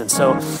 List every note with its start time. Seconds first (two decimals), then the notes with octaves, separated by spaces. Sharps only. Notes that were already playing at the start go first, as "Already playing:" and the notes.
0.13 D#3 F3 G#3 C#4